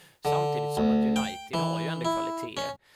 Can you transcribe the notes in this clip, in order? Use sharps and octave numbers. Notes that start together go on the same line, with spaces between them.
D3
D2
G5
E3
E4
C#4